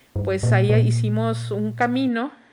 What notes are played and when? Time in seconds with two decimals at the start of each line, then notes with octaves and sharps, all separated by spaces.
0.16 G2
0.43 A#2
0.69 A#2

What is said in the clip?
pues ahí hicimos un camino